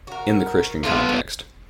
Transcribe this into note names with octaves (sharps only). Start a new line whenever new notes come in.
F#4 A#4
G#3 B3 F4 A4 E5